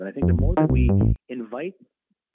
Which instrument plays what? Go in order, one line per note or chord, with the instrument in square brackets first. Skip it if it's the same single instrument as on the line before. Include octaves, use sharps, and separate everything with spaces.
[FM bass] F2
F#1
D#3
C2
G2
A1